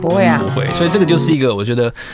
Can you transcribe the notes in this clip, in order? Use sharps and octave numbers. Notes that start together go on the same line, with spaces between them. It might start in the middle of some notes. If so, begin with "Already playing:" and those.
Already playing: F#3
A#2 A#3
D#2 D#3
C#3
F2 F3
F#2 F#3
C#3 F3 A#3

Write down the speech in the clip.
不会啊，不会。所以这个就是一个，我觉得